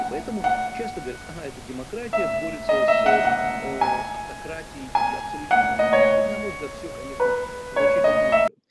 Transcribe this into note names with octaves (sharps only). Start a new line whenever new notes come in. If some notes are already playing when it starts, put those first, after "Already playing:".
Already playing: F#5
F#5
E5
D#5
E5
F#5
F#5
G#5
G#5
F#5
D#5
C#5
B4
C#5
D#5
E5